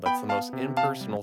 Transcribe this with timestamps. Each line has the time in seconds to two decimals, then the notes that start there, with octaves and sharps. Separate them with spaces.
0.06 B3 G5 B5
0.29 F5 A5
0.53 C3
0.77 F5 A5
1.01 G3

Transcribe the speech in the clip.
that's the most impersonal